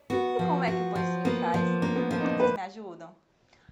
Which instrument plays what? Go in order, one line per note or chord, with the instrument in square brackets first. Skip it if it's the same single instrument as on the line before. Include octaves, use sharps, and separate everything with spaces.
[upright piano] B3 [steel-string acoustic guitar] F#4
[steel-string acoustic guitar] F3
F#4
F3
[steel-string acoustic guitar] A#3 [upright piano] B3
[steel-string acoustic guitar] F3
[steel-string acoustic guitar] A#3 [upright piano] D4
[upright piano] B3
[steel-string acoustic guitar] F3 [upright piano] B3
[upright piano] D#4
D4
B4